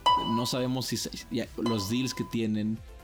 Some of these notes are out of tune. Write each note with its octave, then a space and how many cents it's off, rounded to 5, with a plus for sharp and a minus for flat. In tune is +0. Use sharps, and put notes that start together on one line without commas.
B5 +5
B5 +35